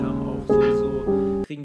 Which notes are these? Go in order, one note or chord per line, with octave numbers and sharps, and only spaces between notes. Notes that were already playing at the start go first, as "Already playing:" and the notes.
Already playing: D#2 C#3 G#3 C#4
D#2 C#3 G3 C4 G#4
G2 G3 C#4 G4